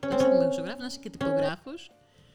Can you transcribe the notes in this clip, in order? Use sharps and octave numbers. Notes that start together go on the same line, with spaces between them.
C#4
C4
C#4
C#4